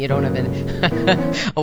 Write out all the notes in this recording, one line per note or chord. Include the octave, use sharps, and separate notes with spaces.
G1 C#3 F#3 G#3 A#3 B4
A2 D#3 B3 E4
E3 B3 C#4 C5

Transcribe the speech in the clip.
you don't have an, a